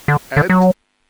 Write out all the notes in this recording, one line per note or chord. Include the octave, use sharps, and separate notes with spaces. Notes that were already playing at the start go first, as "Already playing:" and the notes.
D3
D3
F#3